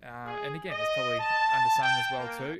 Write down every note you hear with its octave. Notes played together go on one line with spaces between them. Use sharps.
G#4
D#5
A5
G5
A#3